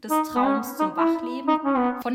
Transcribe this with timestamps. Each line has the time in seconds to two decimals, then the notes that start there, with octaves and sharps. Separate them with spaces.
0.10 D#4
0.35 B3
0.45 C#4
0.79 D#4
0.97 E4
1.48 D#4
1.65 C#4
1.77 B3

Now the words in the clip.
des Traums zum Wachleben. Von